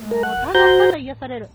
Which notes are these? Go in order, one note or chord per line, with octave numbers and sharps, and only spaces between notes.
A#4
F#5
F#4 C5 A#5 G6